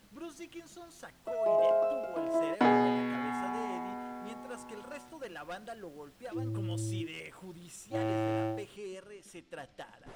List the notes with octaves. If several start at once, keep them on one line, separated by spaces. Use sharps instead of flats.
E5
G#3
C5
F5
E6
F5
E4
E4
B2 G#4
A2
A2